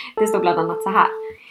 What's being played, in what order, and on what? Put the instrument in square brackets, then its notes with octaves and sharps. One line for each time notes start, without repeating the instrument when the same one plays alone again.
[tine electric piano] A4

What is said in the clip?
Det står bland annat så här.